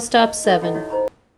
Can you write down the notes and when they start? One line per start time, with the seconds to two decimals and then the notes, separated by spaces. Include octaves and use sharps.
0.21 D#5
0.45 D#4 A4 C#5
0.62 E4 A4 D#5 F#5 G5 B5
0.74 D#4 F#4 C#5 E5
0.90 D#4 C5 A#5 B5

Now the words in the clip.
Stop 7.